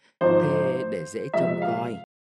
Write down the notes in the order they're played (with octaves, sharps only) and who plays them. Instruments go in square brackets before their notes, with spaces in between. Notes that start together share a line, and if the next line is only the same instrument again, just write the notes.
[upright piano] G#1 G#2 F3 C5
F2 C3 G#3 E5
F5